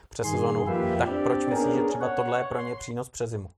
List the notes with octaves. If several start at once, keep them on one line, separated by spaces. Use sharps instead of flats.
G2 D#3 G#4 C6
F2 A#3 F4 G4 B4 E5
C4 D4 G4 D5
B3 C#4 D4 G#4 A#4
C#5 F#5
C6